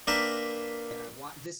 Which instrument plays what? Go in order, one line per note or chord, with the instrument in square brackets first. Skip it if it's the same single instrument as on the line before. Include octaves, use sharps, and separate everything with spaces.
[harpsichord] A#3 D4 A#4 B4 E5 G5